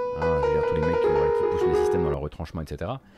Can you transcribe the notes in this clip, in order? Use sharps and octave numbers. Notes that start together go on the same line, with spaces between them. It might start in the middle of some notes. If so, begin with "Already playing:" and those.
Already playing: B4
B4
A#4
B4
B4
A#4
G#4
A#4
G#4
F#4
G#4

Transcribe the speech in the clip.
Hein, je veux dire, tous les mecs qui poussent les systèmes dans leur retranchement, etc.